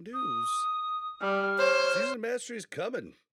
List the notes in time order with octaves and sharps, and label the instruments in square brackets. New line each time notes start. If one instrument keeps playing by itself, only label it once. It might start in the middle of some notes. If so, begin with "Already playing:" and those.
[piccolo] D#6
[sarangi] G3 [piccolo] F6
[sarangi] C5 [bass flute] C#5